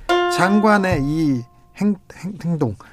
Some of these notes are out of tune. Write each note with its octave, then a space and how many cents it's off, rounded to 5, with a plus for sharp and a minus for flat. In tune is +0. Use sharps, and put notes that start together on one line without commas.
F4 +15